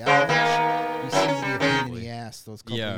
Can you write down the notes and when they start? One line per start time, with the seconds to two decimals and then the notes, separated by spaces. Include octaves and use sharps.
0.06 C#3 G#3 C5
0.29 D#3 A#3 B3
1.12 F#2 F#3 E4
1.28 C#4
1.42 G3
1.60 D#3 G#3 C#4